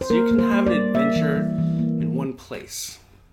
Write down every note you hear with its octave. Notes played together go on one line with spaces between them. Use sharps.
C5
A#3 A#4
A#3
C5
A#3
D5
G3
A#3 E5
E3
G3
E3
A#3
E3